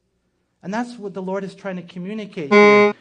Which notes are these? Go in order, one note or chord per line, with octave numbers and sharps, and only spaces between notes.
G#3